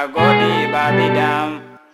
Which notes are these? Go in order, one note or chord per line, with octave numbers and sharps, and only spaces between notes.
B2 G#3 G#4
A4
B2 G3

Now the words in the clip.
ဂောတိပါတိတံ